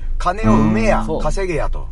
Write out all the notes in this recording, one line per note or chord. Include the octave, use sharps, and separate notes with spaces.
A2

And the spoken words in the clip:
金を埋めや、そう。稼げやと。